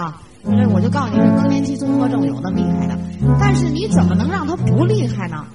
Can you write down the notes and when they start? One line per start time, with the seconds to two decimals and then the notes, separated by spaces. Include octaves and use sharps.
0.44 G#2 F3 G#3
1.13 A2 F3 A3 C#4
1.82 B2 A3 C#4
2.50 F2 F3 G#3
3.20 C#2 C#3 G#3 B3
3.89 F#2 F3 G#3
4.57 B2 F#3 A3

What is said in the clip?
啊，就是我就告诉你，这更年期综合症有那厉害的，但是你怎么能让他不厉害呢？